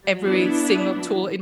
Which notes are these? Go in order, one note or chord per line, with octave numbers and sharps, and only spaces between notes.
B3 D4 E4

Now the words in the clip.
every mm. single tool mm. in